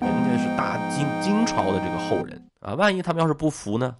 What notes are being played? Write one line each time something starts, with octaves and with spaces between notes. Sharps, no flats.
G#2 F3 G#3 B3 D#4 G5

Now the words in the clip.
人家是大金金朝的这个后人，啊，万一他们要是不服呢？